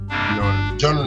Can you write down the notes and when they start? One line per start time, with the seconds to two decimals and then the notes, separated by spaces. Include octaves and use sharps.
0.10 F2 C3 G3 A#3 D4
0.41 D4